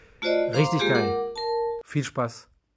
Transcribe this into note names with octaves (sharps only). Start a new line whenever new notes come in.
A3 F4 F#4 C5 D5 D#5
C5 F5 A#5 C6 D6
G#3 A#3 F4 G4 G#4
A#4 F#5 D6
A#4 A5